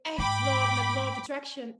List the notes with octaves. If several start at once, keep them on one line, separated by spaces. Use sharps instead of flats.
G#2 G5 B5 D6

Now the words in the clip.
Echt met Law of Attraction.